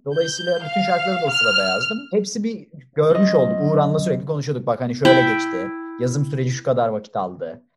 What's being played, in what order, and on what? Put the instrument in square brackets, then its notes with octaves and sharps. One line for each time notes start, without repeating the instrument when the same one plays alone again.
[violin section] G6
F5
F6
[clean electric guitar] F#2 D#5
[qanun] E4 G5 B5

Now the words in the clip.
Dolayısıyla bütün şarkıları da o sırada yazdım. Hepsi bir görmüş olduk. Uğran'la sürekli konuşuyorduk. Bak hani şöyle geçti. Yazım süreci şu kadar vakit aldı.